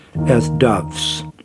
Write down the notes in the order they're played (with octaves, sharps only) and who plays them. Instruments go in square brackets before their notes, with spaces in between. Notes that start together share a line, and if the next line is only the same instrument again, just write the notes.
[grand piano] D#2 D#3 A#3 D#4 A#4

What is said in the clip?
as doves.